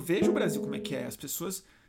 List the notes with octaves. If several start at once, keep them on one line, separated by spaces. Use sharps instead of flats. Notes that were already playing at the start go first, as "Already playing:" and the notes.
G#3 A3 B3